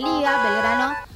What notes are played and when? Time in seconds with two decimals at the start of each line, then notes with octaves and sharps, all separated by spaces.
0.02 C4 G#4
0.25 B4 C#5 G#5 B5
0.90 A5